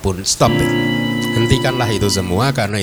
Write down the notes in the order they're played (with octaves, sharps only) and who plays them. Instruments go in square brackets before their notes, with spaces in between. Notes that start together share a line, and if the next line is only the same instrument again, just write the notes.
[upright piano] A#2 D3 [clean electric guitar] A#3 C4 C#4 [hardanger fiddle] B5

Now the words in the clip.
pun. Stop it Hentikanlah itu semua karena